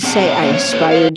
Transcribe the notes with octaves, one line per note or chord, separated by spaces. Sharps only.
C4 G#4 F#5
C#5 E5 A5
A#3 C#4 C5
C#5
E4 A4 B4
C5 F5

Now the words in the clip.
say, I aspired